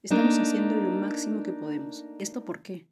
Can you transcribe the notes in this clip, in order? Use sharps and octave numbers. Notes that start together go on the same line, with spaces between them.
A3 A#3 D4 D#4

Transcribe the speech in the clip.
estamos haciendo lo máximo que podemos. ¿Esto por qué?